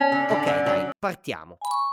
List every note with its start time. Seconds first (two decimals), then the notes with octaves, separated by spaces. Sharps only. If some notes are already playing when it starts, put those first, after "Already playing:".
Already playing: C#4
0.12 D3
0.31 D3
0.48 D3
0.66 F#3